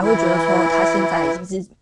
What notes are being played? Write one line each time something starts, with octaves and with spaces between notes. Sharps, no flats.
E3 E4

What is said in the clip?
还会觉得说，他现在已经是。